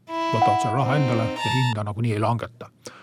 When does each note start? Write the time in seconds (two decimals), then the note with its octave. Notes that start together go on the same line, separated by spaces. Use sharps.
0.10 E4
0.42 F#5
0.82 C4 D#4
1.38 A5 A#5